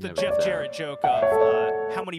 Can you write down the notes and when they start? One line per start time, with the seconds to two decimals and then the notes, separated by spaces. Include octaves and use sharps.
0.18 C#5
0.30 D5
1.04 F#5
1.13 E5
1.22 C#5
1.32 A4
1.41 C#5